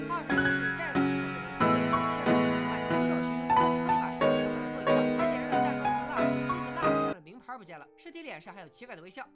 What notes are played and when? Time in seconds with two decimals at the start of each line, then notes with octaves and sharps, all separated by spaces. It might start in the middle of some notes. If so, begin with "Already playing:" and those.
Already playing: D#3 A3 C#4
0.30 C#3 F#3 C#4 G#6
0.38 F#6
0.45 G#6
0.95 C#3 F#3 C#4
1.60 A2 E3 G#3 B3 E6
1.93 C#6
2.26 A2 E3 G#3 B3
2.90 E3 B3
3.50 A5
3.56 E3 B3 B5
3.89 A5
4.21 D#3 G#3 B3 C#5
4.87 D#3 G#3 B3 C#5
5.19 E5
5.52 C#3 G#3 B3 F#5
5.85 G#5
6.17 C#3 G#3 B3 E5
6.49 C#6
6.83 D#3 G#3 C#4 D#6